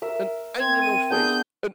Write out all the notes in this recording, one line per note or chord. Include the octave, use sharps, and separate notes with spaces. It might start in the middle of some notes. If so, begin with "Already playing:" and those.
A#4 E5
C4 G#6
D#7
B3 D4 G#4 G6